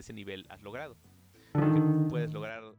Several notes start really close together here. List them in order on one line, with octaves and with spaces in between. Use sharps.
D3 F3 D#3